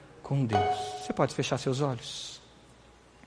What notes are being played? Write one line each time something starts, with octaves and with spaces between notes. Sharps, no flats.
G#4 F#5